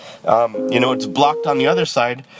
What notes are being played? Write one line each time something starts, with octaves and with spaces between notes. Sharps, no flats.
C4 D#4 G#4 C5
A#4
A#4
A#4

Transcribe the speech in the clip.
um, you know, it's blocked on the other side,